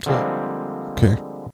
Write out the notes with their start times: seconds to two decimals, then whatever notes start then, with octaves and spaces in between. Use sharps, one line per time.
0.06 D3 F3 G3 G#3 A#3 C4